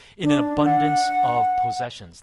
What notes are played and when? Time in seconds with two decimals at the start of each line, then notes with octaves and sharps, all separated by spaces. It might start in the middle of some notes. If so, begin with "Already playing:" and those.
0.24 D4
0.65 F#5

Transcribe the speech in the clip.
in an abundance of possessions.